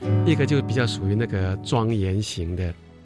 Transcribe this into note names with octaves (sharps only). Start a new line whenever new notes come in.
G#2 D3 F#3 D4 F#4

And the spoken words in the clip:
一个就比较属于那个庄严型的，